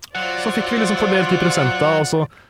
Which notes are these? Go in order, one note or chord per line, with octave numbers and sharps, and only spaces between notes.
F#3 F4 C5 D5 F#5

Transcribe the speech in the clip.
Så fikk vi liksom fordelt de prosenta, og så